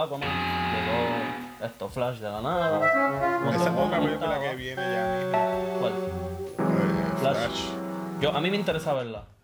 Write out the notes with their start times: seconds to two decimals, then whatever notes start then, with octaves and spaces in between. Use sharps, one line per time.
0.22 F2 B2 G#4
2.55 C5
2.67 G#2
2.81 E5
2.94 C#4
3.07 C#3
3.21 F4
3.39 C#3
3.52 F3
3.76 G#3
3.91 D2
4.77 F#3 G5 G6 G#6
5.34 G4 E5 A5
6.07 F2
6.58 C3 E3 F#3 G#3